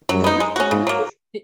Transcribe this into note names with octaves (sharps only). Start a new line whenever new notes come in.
F#2 F#3
B3 D#4
G#3
C#4 F#4
G#2 C#3
F#3 A#3